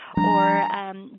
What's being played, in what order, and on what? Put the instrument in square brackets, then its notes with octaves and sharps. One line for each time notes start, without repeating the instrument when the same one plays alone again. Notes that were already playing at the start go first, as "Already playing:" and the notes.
[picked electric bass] F3 G3 D4 [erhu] A#5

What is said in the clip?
or um,